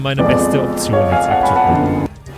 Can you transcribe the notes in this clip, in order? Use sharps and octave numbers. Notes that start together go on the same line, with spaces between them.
F2 F3 G#3 B3 D5
C#5 F5
F5 G#5
F#5 A5
G#5 B5
F#5 A5
F#1 F#2 D3 F3 B3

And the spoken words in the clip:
meine beste Option jetzt aktuell.